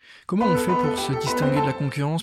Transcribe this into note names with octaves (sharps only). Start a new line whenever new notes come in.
B3 B4
A4
B3 B4
A4
G4
A4
B3 B4
C4 C5
A4 A5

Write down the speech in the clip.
Comment on fait pour se distinguer de la concurrence?